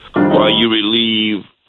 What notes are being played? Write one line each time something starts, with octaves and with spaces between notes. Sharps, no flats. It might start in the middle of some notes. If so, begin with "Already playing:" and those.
F2 D#3 G3 D4 F4
C4 D#4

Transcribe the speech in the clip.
while you relieve